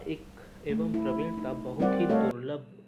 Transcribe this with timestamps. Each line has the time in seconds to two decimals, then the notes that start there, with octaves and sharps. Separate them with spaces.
0.70 A3
0.94 E4
1.38 D#4
1.80 G3 C4 A#4 C5 D5 F#5
2.09 A3 F#4 A4 C#5 D#5 F5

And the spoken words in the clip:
एक एवं प्रवीणता बहुत ही दुर्लभ